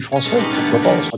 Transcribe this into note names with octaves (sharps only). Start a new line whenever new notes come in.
C#4 C#5
B2 G#3 A3
C#4 D#4 F#4 G4 F#5 C6
D3 G3 A3 B3 C#4
A3 C5
E2 A3 A#3 A#4 B5